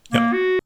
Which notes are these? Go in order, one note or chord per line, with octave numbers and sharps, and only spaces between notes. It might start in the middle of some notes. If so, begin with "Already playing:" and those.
A#3
F#4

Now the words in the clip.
Ja.